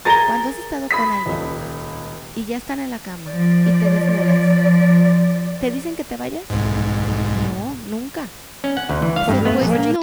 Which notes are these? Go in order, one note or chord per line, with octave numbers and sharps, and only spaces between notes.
G#4 A#4 A#5 A6 G7
B5 D#6 B6
D#1 C#2
F3 D5
B1 G#2
C#4
F#5
D2
E3
F5
G2
B3
A#1
A#3